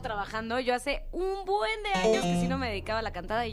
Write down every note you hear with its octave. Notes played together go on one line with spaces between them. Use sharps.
F#3
A3
C4
F3